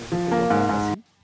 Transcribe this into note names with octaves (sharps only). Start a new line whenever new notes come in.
F3
A#3
G#2
G#2